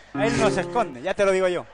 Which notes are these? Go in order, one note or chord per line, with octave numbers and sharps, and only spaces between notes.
C#3
G3
F3